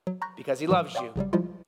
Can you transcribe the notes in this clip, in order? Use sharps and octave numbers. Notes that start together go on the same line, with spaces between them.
F#3
A#5 B5 C#6 F#6 G6 A#6
G#2 E3 F3 G3
C#5 D5 F5 G5 C6 D6
A1 C#3 F#3 G3
F3 G3 G#3 E4 F4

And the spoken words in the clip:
because he loves you